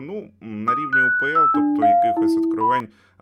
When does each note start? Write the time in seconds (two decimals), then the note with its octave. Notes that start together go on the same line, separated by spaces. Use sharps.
0.68 D#6
0.93 F#6
1.35 E6
1.54 D4
1.82 F5
2.17 E4
2.61 B5